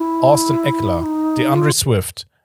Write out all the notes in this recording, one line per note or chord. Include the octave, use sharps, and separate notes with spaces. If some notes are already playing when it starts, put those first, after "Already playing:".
Already playing: E4
E4
D#4
F4